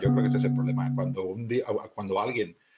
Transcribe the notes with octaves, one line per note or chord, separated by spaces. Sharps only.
C#3 B3